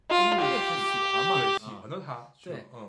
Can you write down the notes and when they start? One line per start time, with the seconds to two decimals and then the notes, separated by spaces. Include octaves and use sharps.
0.11 F4
0.41 G4